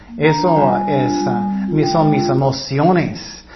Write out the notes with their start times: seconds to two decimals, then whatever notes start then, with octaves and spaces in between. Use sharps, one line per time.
0.08 A#3
0.24 D4 A#5
0.40 F4
0.46 A#5
0.55 G3 G#5
0.73 G3
0.88 D4
1.04 F4
1.20 G3
1.35 G3
1.52 C4
1.68 F4
1.83 G#3 G5
1.99 G#3
2.15 F4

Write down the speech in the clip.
Eso es, uh, son mis emociones.